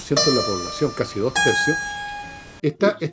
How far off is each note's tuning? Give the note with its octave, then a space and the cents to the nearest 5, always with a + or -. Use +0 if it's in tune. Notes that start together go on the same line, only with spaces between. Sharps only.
D5 +20
G#5 -20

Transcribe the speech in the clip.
ciento de la población, casi dos tercios, estas